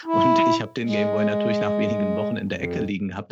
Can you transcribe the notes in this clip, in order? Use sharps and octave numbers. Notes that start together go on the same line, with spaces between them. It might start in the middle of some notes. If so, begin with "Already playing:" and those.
E4
G#3
F2